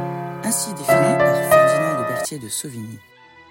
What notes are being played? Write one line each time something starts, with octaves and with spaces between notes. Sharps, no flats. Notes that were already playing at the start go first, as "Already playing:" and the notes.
Already playing: C#3 F3
C#3 F3 E5
D5
D#5